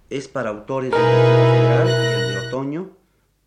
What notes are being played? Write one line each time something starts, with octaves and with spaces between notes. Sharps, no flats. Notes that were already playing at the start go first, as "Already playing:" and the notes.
B2 D#4 E4 G#4 A#4 B4
F#6 A#6